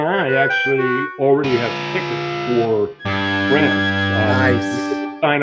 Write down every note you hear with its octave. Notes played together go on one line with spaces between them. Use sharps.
C5
B4
G5
F#4
F4 B4
G2 D4 G4 G#6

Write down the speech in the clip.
I actually already have tickets for France. Um, Nice. We did sign